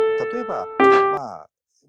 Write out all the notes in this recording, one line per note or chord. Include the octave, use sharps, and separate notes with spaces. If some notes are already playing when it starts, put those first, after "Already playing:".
Already playing: A4
G4